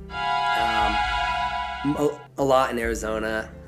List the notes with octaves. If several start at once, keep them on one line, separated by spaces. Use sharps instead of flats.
F5 F#5 G#5 B5